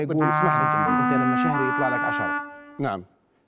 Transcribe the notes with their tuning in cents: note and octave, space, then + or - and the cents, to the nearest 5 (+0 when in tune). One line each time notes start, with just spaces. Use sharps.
D#3 -35
B3 +20
D4 -20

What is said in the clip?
يقول اسمح لي سيدي. أنت لما شهري يطلع لك عشرة. نعم.